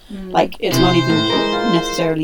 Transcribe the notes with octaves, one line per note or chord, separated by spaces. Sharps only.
C3 E3 C5
A2
E3 G#3 A#4
F4